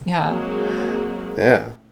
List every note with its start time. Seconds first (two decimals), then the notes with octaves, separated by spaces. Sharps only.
0.25 F#3 G#3 A#3 C4 F#4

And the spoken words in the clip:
Yeah, Yeah.